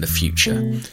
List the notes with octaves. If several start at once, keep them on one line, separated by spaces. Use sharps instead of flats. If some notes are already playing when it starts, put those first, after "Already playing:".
E2
B2 A3